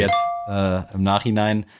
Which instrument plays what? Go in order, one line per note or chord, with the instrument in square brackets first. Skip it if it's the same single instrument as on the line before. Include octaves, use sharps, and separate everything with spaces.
[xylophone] F5 D6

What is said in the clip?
jetzt äh, im Nachhinein,